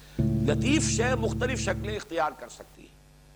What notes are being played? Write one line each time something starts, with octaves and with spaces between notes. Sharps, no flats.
C#2 A2